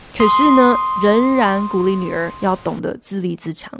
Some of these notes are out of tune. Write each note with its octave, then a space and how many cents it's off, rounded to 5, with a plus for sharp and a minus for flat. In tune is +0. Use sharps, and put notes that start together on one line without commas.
C6 +0 D#6 +0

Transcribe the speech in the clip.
可是呢，仍然鼓励女儿要懂得自立自强。